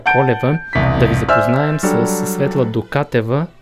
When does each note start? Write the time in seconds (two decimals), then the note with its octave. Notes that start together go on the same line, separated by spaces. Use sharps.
0.06 F#5 A5 G6 D7
0.73 E1 C2 B6
1.29 C5 D5 E5 G#5 E6 F6
1.83 F#3 G3 D4 A4